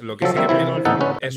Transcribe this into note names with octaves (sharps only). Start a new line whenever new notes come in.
F3 F#3 A4
G3 A#3 C4 E5
C3 E3 E4
A1 B3 D#4 A4 F#5
C#4 B4